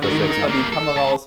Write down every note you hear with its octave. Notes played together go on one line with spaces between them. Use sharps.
D#3 F#4
D#4 A#4
G3 A#3
A4
C#2 A5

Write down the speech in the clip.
Das Minuten, bis man knapp. die Kamera aus